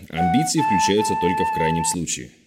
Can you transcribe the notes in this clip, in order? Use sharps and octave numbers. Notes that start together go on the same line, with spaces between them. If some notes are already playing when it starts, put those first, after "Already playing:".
F#5
A5
A5